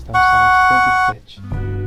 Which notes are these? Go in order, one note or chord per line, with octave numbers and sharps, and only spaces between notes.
F#5 C#6